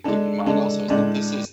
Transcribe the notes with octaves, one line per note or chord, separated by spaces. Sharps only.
G#3 D4 A4
G#3 D4 A4
A2 G#3 D4 A4 D5